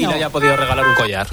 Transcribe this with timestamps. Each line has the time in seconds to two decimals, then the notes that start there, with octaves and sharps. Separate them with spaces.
0.42 A4
0.82 C5